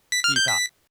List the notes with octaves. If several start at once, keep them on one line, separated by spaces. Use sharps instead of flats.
B6
F6
G6
B6